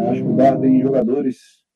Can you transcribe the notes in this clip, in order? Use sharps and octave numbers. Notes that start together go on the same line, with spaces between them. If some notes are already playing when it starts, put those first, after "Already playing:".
Already playing: A1 G3
C3
D#3
C3